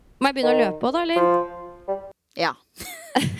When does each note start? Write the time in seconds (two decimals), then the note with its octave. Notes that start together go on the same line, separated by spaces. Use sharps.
0.43 D#3
1.16 F3
1.88 G3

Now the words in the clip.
Må jeg begynne å løpe òg, da, eller? Ja.